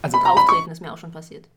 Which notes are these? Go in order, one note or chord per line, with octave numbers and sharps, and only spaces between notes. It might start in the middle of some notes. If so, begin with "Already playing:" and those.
B5
A#5
B5
C#6